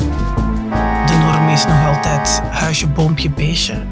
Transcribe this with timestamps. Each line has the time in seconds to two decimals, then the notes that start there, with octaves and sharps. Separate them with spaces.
0.09 F4
0.71 G#3 G4 C#5 D#5 F#5 A#5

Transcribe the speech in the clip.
De norm is nog altijd huisje, boompje, beestje.